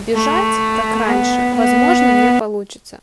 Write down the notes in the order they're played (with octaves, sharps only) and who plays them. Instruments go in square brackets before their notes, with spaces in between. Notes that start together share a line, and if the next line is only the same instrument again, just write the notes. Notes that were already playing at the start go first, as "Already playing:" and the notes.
[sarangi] A3
B3
B3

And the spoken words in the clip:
бежать, как раньше, возможно, не получится.